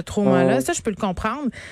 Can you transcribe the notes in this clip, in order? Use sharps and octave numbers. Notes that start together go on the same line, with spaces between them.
C3